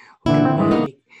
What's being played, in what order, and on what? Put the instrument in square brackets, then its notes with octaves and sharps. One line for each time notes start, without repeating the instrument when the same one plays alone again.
[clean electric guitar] A#2 D3 E3 [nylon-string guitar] E4
[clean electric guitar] C4
G2 E3 G#3
[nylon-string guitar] A#3 B3 D#4